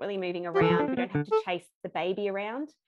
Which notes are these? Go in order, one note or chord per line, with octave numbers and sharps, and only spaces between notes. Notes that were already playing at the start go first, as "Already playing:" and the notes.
G4
E3 A4
F3
D4
C4
B3
D3
A4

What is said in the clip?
really moving around. We don't have to chase the baby around.